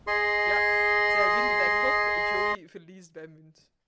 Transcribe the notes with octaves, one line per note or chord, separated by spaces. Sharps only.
G#4 D#5 C6